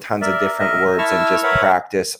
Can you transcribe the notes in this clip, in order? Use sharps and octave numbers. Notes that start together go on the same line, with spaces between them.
A#4 D5 E5
A#4 D#5 E5
E4 E5 A5 C#6 E6 F6
A#4 B4 C#5 E5 F#5 B5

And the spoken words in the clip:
tons of different words and just practice